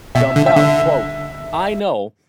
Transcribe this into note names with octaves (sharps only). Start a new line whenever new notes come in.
B2 E5
D3
E5
D3